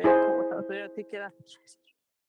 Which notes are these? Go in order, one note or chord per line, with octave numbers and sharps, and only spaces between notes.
E4 G#4 C5